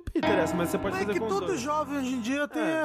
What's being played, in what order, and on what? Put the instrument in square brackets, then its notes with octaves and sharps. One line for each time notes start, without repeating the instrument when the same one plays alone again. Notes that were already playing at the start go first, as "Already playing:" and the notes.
[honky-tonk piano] F1 F#2 [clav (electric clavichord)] D#4 E4 G#5